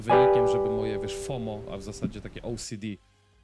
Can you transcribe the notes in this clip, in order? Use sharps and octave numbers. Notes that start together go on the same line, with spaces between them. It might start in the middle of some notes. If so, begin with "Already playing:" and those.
G4 B4 D5 G#5